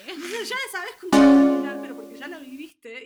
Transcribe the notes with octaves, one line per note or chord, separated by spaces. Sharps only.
G#3 C#4 F4 D5 F#5